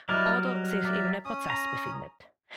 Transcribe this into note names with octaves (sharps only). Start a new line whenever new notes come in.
F#3 G3 E4 A#4 D5 D#5
D#5
D5 E5 A#5
C#4 D#6
A#5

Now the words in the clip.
oder sich in einem Prozess befindet.